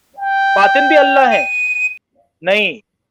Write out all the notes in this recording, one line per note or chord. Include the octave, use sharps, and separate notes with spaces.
G5
D#7